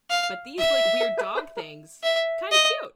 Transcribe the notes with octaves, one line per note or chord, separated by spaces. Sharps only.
F5
E5
E5
D#5